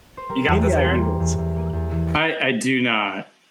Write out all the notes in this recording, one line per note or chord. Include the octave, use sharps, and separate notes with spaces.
C5
G3 A#4
E2
G3
A#4
G3 C5
A#3
E2
E2
A#3
E2
E3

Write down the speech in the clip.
You got Any this, Aaron? ideas? I, I do not.